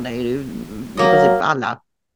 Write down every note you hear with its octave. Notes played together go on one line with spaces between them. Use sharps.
F#3 A#3 D#5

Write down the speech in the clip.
Det är ju i princip alla